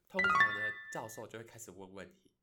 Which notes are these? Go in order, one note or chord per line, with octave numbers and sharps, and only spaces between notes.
B6
F6
D#6
C#6
A6